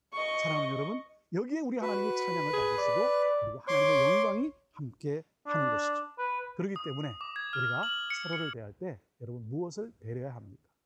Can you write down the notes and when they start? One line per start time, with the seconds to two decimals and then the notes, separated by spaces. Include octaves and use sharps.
0.13 D#5 C#6
1.82 F#4 B4
2.53 G#4
2.78 D5
3.68 C#5 C6 D6
5.47 D4
6.18 B4
6.76 D#6
7.21 D6
7.36 G#6
7.53 F6
7.83 F#7
8.10 C#7
8.33 C#7